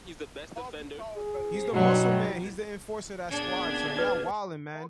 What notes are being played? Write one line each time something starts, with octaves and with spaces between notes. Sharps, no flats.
G#4
G2 B2 F#3 G3
A#2 B3 D4 G#4 G#6
B4